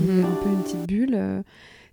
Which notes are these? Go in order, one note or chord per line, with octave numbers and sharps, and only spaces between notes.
G3 D4 E4 F#4 G4 D5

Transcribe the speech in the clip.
Mhm. est un peu une petite bulle.